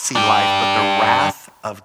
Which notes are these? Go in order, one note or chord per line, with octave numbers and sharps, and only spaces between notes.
D4 G4